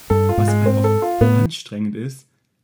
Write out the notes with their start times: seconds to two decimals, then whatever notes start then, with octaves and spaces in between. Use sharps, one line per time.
0.10 G2 A4
0.29 F4
0.38 G#2
0.48 G#3
0.66 C4
0.84 A4
1.02 F4
1.21 A2 B3